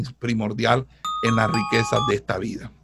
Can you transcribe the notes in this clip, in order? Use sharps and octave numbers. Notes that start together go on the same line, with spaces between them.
D#6
C#6
G#5
G#5
D6